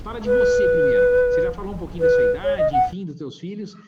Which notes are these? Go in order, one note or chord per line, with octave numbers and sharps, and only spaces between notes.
B4
B4
C#5
D#5
F#5